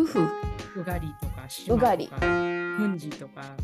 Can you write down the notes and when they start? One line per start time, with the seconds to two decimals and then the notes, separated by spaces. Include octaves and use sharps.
0.16 G#4
2.22 F3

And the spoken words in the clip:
夫婦うがりとか島うがりとかふんじとか